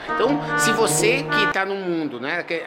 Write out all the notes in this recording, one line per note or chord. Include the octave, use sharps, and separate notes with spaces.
A#3 D#4
D3 D#3
D4
D3
D#3
D3
D#3
F3
D#3
D4